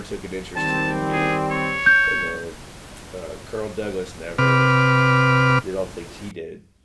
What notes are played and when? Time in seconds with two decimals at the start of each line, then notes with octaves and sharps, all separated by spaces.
0.56 D#3 G3 C4 A5
1.12 G#4
1.51 C#5
1.86 G6
4.38 C3 B4 D6 F6